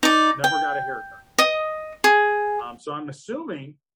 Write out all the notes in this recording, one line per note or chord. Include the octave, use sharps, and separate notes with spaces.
D#4 D5
G5
D#5 D#6
G#4